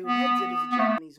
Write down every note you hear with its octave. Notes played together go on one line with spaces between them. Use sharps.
B3
B3
A3